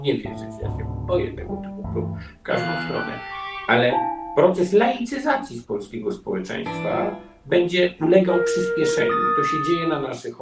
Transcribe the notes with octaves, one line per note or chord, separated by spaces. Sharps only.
A2
C#2 G#2 B2 D3
D#1
G3
D2 G2 E3 A3
E2 F5 F#6
G4 A4
C#6 D6
D4 E4 F5 G#5 A5
E3 D4
E4 F4
A#4
D#6 A6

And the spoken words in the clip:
nie wierzyć. Ja się boję tego typu prób w każdą stronę. Ale proces laicyzacji z polskiego społeczeństwa będzie ulegał przyspieszeniu i to się dzieje na naszych